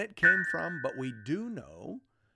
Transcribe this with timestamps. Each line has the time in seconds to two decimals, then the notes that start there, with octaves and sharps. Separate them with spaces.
0.23 F#6 G6 A6 A#6